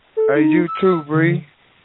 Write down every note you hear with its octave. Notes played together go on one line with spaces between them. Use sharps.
A4
D#4
E6
D3